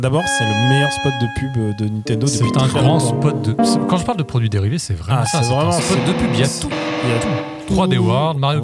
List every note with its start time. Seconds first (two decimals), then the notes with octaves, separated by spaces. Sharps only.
0.20 C#4 G#5
2.05 D3
2.43 E1 C6
2.76 A#1 C#3 D#4
3.59 G2 A#3
5.26 G#5
5.79 E3 A#3 C4 F4 B4
6.71 D3 D4 D#4 B4